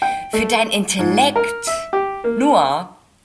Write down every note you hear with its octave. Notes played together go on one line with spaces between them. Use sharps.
G5
A3
G#2
A#4
E5
G4
A#3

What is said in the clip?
für dein Intellekt? Nur,